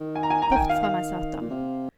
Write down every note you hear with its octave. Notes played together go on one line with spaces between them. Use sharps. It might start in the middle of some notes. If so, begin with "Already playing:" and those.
Already playing: D#3
G#5
A#5
G#5
D#3 A#5
G5
G#5
F5
F5
A#2
C3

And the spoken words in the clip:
Bort fra meg, Satan,